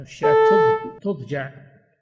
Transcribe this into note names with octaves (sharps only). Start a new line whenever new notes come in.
A4